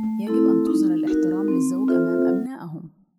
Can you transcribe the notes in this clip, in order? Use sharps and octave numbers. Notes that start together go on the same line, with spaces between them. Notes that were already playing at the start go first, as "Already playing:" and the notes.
Already playing: A3
C4 E4 A4
D#4
F#4 A#4
C4
F4 A4 C5 E5
F#3